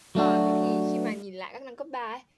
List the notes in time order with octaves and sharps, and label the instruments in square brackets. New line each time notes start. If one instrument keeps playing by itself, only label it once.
[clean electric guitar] F#3 A3 D4 F#4